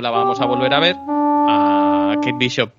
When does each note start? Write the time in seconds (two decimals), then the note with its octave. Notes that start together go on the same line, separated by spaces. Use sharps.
0.15 G4
0.38 C#4
1.08 D4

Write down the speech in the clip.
la vamos a volver a ver, a Kate Bishop